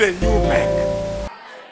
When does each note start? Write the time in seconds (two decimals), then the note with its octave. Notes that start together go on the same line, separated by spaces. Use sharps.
0.22 A1 F3
0.44 G3